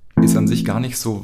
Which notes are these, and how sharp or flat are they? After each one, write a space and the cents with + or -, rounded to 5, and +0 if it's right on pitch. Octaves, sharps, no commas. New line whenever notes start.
E3 +20 A3 +0 C4 +0